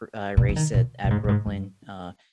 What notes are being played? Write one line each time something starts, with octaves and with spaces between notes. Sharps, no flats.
A#2
E3
D#3
A#2
A#2
G#2
A#2
G#2
F#2